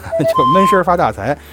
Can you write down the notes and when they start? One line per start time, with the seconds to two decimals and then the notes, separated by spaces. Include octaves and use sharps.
0.12 E5
0.23 E5
0.34 C6